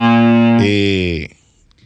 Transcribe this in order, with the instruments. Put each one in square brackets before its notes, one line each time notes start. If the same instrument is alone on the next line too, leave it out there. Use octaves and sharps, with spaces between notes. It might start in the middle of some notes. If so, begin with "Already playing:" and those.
Already playing: [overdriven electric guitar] A#2